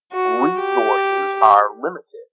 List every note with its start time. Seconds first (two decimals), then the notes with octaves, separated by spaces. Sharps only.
0.13 F#4
0.60 G4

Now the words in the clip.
resources are limited.